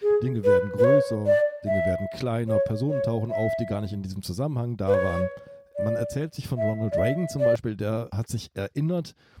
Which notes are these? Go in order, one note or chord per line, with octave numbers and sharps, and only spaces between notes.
G#4
B4
B4
C#5
D5
E5
C#5
C#5
E5
B4
C#5
D5
E5
D5
E5
D5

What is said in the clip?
Dinge werden größer, Dinge werden kleiner, Personen tauchen auf, die gar nicht in diesem Zusammenhang da waren. Man erzählt sich von Ronald Reagan zum Beispiel, der hat sich erinnert